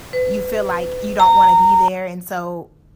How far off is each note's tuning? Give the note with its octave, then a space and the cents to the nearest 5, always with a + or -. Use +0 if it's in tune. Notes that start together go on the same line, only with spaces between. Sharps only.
B4 +35
A#5 -20